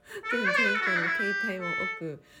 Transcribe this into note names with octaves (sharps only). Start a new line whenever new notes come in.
A4
B4
D5
C5
B4
A4
F#4
E4
D4
F#4
E4
G4
A4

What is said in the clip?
全然この携帯を置く